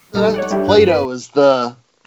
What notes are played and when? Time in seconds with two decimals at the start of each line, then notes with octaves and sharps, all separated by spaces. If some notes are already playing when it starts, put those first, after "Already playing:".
0.14 A#1 G3 D#4 A4
0.34 C#5 D5 F#5
0.51 G3 D4 E4 G4
0.68 G2 F#6
0.88 B3 B6 D#7